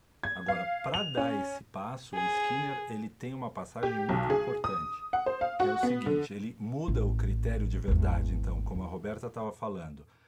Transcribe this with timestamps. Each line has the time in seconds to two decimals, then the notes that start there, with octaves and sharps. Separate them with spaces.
0.23 G#6
0.48 F5
0.94 F7
1.17 C#4
2.14 G#4
3.83 G4
4.09 B1
4.30 G#4
4.64 D#6
5.13 F#5
5.26 C5
5.41 F5
5.60 F#4
5.83 B3
6.06 D3
6.88 A1
7.88 G#1 E2
8.75 E2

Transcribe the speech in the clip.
Agora, para dar esse passo, o Skinner ele tem uma passagem muito importante, que é o seguinte: ele muda o critério de verdade. Então, como a Roberta estava falando,